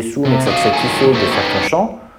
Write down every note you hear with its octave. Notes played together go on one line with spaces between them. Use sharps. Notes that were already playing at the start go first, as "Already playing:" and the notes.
C3
D4 F#4 D#5 F5
A#2 D#3 F#3 G#3 A4 G#5
A#3 F#4 A4 C5 E5
B3 C#4 D#4 G4